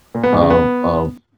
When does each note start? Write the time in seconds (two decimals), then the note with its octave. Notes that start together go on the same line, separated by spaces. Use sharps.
0.15 A#2
0.23 B3
0.32 G#2
0.41 C#3
0.50 B3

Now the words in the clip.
of of